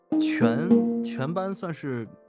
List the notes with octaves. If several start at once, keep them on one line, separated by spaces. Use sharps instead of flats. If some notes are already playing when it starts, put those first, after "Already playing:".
D#4
A#3
A#3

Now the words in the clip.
全全班算是